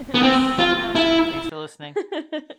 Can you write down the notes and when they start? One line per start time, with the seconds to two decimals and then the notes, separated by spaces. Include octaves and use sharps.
0.14 B3
0.23 C4
0.59 F4
0.95 E4